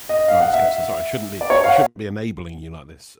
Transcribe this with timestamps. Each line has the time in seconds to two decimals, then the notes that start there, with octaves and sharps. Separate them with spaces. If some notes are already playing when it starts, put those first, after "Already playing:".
0.09 D#5
0.28 F5
0.41 F#5
0.53 E5
1.41 D5
1.50 C#5
1.64 F5
1.68 F#5